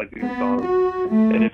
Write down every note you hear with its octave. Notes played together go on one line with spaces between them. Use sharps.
B3
F#4
A3